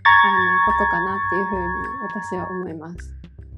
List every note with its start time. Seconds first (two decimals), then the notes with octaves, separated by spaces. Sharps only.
0.05 A#5 C#6 G#6 A6